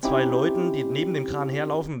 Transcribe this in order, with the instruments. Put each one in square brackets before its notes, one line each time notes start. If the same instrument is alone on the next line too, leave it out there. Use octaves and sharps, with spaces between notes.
[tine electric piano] C4 C#4 D#4 E4 G4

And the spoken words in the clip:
zwei Leuten, die neben dem Kran herlaufen,